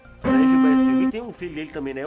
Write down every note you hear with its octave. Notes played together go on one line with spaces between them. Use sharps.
C4